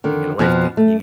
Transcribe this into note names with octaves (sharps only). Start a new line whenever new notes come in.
D3 D#3
F2 B2 F3
A3